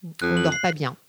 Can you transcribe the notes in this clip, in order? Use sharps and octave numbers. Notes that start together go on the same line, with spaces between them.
F2 F#6
F#7
C7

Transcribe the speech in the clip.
On dort pas bien.